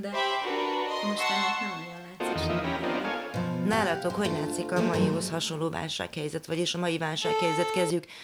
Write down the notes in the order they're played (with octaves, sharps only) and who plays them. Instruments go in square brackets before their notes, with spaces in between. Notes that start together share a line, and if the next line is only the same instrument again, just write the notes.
[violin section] G4 C5 E5 B5 D6
D4 F#4 A#4 B4
D#5 C6
F#5 A5 C6 C#6 E6
[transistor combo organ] A#3 C4 D#4 F4 F#4 A4
E2 D#3 D#4
E3 F3 A#3 D#5 E5
C#4 G4 A#5 B5
B3 C4 D4 D#4 F4 A#4
A4 C#5 F5 G#5
[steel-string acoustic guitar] B2 F3
G4 F5 F#5
G#3
D2 A3 F4
G3 A3 A#3 G#4 A4
F3 F#3 G#3 C4
[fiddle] A4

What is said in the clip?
de most ennek nem nagyon látszik semmilyen jele. Nálatok hogy látszik a maihoz hasonló válsághelyzet, vagyis a mai válsághelyzet? Kezdjük